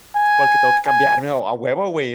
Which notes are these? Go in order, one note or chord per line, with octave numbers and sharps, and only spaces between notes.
G#5
G#5